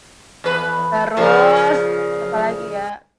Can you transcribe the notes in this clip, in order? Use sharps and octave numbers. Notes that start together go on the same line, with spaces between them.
E2 B4
A#2 C#3 F3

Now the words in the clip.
Terus siapa Hmm. lagi ya?